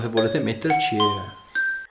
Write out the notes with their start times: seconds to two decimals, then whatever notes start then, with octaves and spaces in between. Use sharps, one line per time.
0.17 C#5
0.70 F#5
1.00 C6
1.55 G6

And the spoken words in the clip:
che volete metterci e